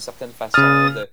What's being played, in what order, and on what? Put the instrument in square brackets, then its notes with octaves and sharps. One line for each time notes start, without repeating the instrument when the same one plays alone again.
[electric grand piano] C#3 F6 [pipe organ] D#6 A6